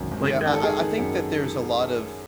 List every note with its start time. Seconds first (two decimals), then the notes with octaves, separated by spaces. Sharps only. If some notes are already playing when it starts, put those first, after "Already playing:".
Already playing: G#1 F#2 D#3
0.11 G#1
0.29 D#3
0.46 D#3
0.53 A4
0.63 D#3 G#4
0.80 D#3
0.98 F#2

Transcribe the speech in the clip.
like yeah. that? I, I think that there's a lot of